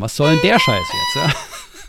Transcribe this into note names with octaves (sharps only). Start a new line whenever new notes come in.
B4
C6
B5